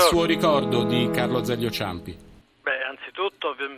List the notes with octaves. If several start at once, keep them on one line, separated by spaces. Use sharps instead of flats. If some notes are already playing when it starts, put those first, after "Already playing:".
E3 G#3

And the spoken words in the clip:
Il suo ricordo di Carlo Azeglio Ciampi? Beh, anzitutto